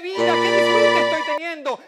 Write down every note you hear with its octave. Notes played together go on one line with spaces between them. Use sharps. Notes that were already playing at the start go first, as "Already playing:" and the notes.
A#2 D5 B5